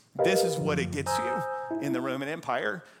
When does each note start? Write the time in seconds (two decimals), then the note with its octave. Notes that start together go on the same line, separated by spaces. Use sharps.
0.19 G4 A#4 B4 D#5 F5
0.57 F#2 D3 F3
1.06 C5 G#5 A#5 D#6 E6 G6
1.71 E4